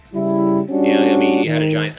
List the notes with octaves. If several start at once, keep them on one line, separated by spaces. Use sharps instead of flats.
C#3 G3 E4
G3 C#4 D4 F#4
D#3